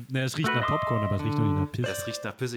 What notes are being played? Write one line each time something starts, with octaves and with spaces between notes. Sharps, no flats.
A3 F#4 B4
D#5 E5 C6 D6 D#6
D3
C5 D5